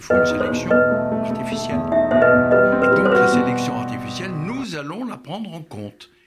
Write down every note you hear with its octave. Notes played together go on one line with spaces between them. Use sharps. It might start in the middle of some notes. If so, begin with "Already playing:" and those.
E2 B4 D#5
D#4
C5
B2
B2 B4 D#5
A3
A3
A3
A3
E2
D#4 E5
B2 C5 E5
B4 D#5
E2
G3 B4 D#5
C4
B4
G3
C5
F#4 B4
B2